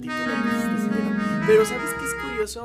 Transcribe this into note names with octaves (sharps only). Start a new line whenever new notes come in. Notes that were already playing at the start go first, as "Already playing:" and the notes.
Already playing: B3
D#4
A#3 C#4
G#3
A#3 D#4
F#3
G#3
F#3 C#4
D#4
D#3
E3 E4
G#4
A#4
A#4
G#4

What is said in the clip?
título, pues, decidieron. Pero, ¿sabes qué es curioso?